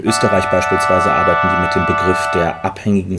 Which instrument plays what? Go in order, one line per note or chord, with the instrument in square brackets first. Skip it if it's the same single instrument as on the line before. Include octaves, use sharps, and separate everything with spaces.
[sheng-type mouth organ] D5 E5 F#5 A5